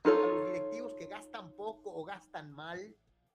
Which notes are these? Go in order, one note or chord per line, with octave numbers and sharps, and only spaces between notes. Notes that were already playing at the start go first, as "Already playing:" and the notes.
D#4 F4 A4 C#5